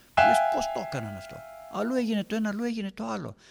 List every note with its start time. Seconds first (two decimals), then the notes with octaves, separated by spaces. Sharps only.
0.17 E5 F5 G5 G#5 F#6 E7